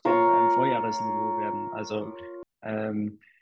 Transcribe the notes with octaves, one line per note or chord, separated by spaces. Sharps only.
F4 A#4 C#5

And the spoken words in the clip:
dem ähm, Vorjahresniveau werden. Also ähm,